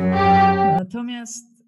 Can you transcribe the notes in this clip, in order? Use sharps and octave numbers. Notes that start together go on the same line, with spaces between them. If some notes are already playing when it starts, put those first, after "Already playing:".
Already playing: F#2 F#3
G4